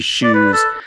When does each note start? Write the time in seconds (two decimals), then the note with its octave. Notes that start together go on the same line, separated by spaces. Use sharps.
0.23 D5
0.34 B4
0.53 A4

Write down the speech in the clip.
shoes